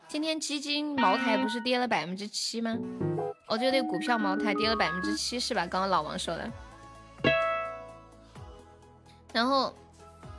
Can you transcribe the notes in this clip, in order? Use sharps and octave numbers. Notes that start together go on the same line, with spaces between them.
C4 A#5 F#6
B1
D#3 F3
G#4 B4 F5 G5
F#5
D#4
A#6
F#6
D4
G#4
D#6
C#6
G#6
D#4
C#5 E5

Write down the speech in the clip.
今天基金茅台不是跌了百分之七吗？哦，就那股票茅台跌了百分之七是吧？刚刚老王说的。然后